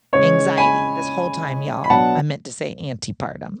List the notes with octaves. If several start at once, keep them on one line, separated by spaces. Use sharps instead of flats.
C#3 G#3 C#4 C#5
G#5 B5
B5
B2 F#3 B3 D4 F#5 A5